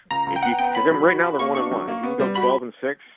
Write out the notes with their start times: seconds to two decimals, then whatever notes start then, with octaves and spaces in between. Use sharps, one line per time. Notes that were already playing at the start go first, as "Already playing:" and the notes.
0.11 C#2 A#5
0.27 C#2
0.36 G5
0.43 B3 F#5
0.59 B3 G5
0.75 C#4 B5
0.91 F#3
1.07 F#4
1.23 F#4
1.39 A#3 C#6
1.55 D4 C#6
1.71 F#3
1.88 A#3
2.03 B3
2.20 G3
2.35 F#4 B5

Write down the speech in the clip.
If you, because right now they're one and one. If you can go twelve and six,